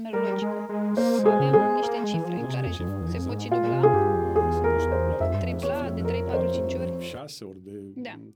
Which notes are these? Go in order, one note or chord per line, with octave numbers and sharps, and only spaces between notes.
G3 A#4
G#3
G#3
A#3 C5
G#3
G#4
C#3
G3 G#4
G#3
A#3
G#3
E3
F3
A#2
C3
F2
F2
G2
E2
F2
G#2
A#2 F4
A#2
C3
G#4
G2 G4
F2
E2 G#4
A#4
C5
F2 E5
G2
F2
E2 C#5
F2
A#4
C5